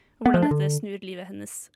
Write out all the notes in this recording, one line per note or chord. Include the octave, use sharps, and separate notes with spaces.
B3
F3
D4
D3